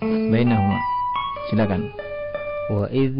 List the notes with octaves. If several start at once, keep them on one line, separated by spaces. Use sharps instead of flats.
A3
G4
B5
C#6
D5
G#4
D5
D5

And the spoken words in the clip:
Bainahuma. Silakan وإذ